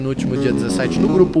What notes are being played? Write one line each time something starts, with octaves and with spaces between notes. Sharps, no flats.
D1
C#3
C#2
F#2
E2
F1
D#3
C#2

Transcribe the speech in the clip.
no último dia 17, no grupo